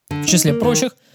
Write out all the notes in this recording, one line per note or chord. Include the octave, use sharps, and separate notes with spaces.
D3
D#4
A#3
D#3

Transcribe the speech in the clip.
В числе прочих